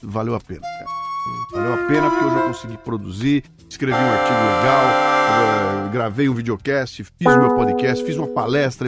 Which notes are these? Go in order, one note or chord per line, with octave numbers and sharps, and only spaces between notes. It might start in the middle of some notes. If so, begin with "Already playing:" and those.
F5
C#6
F4 D#5
E4 B5
C5
D3 C4 G4 D5 F5
B3 G#4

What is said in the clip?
valeu a pena, cara. Hum, valeu a pena porque hoje eu consegui produzir, escrevi um artigo legal, uh, gravei um videocast, fiz o meu podcast, fiz uma palestra,